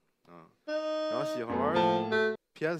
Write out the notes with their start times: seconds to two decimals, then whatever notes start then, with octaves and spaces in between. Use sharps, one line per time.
0.68 D#4
1.49 F#2 A3 B3
1.74 A2 F3 A#3 A5
2.11 A3 F#4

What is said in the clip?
啊，然后喜欢玩。P.S.